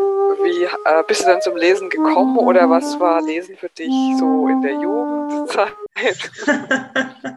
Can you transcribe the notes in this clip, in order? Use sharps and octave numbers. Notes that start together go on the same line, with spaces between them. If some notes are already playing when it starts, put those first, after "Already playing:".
Already playing: G4
G4
G#4
F5
D#5
D5
C5
G#4
D#4
C4
B3
C4
D4
D#4
C4
D4
B4
G#4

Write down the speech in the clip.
wie äh, bist du dann zum Lesen gekommen oder was war Lesen für dich so in der Jugendzeit?